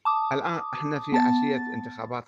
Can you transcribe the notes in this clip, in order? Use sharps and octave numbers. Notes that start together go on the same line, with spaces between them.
A5 D6 D#6
B3 A5 A6